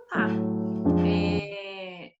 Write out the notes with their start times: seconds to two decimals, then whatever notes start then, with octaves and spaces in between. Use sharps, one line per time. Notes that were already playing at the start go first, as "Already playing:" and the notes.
0.15 A2 F#3 A3
0.85 F2 F3 G#3 D4